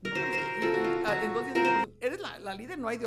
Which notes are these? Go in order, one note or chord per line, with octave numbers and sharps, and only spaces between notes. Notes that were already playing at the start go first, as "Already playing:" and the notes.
A#4
F#3 C5
C5
A#4
C4 F4 A4
F#4
F4
F#3 F#4
C4 F4 A#4
C5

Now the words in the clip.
No, pero es que en dos días dije, pues eres la, líder, no hay de